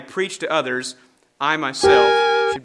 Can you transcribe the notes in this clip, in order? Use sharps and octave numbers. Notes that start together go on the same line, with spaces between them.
G4 A#4 G#5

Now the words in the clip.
preach to others, I myself should